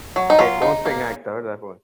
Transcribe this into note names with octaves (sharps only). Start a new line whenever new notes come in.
F#3
D#4
F#3 F4
D#4
A#3